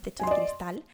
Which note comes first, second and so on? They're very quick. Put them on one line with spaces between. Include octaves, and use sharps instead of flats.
G#5 C6 D#5 D5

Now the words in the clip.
techo de cristal.